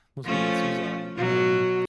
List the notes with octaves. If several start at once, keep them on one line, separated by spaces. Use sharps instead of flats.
F3 A3 C#4
B2 F#3